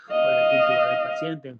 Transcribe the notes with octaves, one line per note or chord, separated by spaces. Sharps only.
D#5 F5